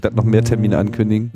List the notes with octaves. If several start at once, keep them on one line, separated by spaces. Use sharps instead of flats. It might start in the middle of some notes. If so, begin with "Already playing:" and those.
A#2